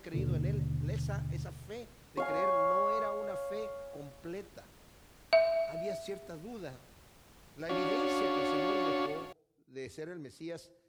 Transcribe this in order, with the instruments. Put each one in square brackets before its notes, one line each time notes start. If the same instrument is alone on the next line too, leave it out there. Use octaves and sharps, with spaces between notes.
[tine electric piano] D#2 B2 D3
[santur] C#5 F5 G#5
[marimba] E5
[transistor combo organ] C#4 D4 F#4 C#5 F5